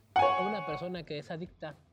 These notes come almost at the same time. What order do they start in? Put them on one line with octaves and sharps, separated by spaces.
F#5 G#5 C#5